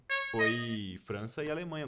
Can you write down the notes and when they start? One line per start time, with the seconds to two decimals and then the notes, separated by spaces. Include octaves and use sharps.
0.10 C#5
0.40 D#5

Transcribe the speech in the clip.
Que foi França e Alemanha.